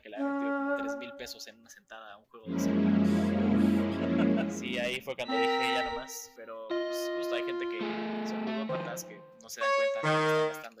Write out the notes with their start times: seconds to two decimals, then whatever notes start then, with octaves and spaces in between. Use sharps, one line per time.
0.16 C#4
2.43 F#2 F3 G#3 A#3 C#4 E4
5.29 C4 A#4 A#5 B6
6.71 F4 D#5
7.81 A3 G#4
8.47 A3 E5
8.69 D#3 F3 C5
9.61 C#5
10.04 D#3